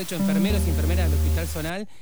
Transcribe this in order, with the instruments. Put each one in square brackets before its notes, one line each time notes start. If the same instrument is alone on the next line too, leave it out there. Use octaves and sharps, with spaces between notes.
[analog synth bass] G3
D#2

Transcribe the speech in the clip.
dicho, enfermeros y enfermeras del Hospital Zonal.